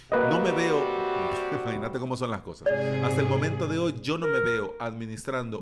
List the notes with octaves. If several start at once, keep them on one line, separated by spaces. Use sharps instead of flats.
C3 G3 A#3 F#4 B4 D#5
G#2 C3 G#4 D5
A#4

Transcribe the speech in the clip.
no me veo, imagínate cómo son las cosas, hasta el momento de hoy yo no me veo administrando